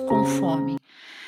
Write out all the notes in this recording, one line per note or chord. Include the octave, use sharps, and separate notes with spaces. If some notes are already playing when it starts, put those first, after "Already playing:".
Already playing: C4
C#3 A#5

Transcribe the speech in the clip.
com fome.